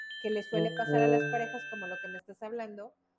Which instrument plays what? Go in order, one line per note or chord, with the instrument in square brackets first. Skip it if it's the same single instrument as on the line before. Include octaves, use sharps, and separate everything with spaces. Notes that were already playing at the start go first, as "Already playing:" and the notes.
Already playing: [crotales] A6
G7
A6
[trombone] E3 [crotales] G7
[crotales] G6
[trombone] D3
[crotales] E7
G6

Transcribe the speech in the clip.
que le suele pasar a las parejas como lo que me estás hablando,